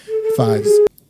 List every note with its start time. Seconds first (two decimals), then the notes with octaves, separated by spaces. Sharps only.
0.08 A4
0.23 A4
0.39 A4
0.46 G#4
0.54 G4
0.62 G#4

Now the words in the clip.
5's